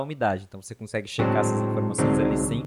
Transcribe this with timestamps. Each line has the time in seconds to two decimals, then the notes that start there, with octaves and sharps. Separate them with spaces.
1.19 A2 F#3 G#3 C4 D4 F#4
1.98 C2 D3 F#3 G#3 C4 D#4